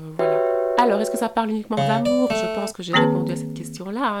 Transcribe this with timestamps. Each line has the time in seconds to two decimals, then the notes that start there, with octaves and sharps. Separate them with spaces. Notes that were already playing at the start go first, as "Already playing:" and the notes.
0.19 F#4 G4 B4 C#5 E5 G5
1.77 C#3
2.06 D5
2.30 A3
2.93 D#3 A#3 C4 G#4 B4 A5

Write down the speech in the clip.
voilà. Alors, est-ce que ça parle uniquement d'amour? Je pense que j'ai répondu à cette question-là.